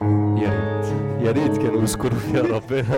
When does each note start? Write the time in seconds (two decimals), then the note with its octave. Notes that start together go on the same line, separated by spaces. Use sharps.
0.01 G#2 C#3
0.45 G#3 D#4 A4 C#5
0.90 C#3
1.35 G#3 D#4 A4 C#5
1.79 G#3
2.23 D#4 F#4 B4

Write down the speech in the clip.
يا ريت. يا ريت كانوا يذكروا فيها ربنا.